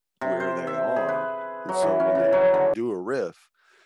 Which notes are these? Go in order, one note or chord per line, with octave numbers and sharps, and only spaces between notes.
C3
C5
E5
G#4
B4
F#3
E3
C#4
C#3
F#3
D3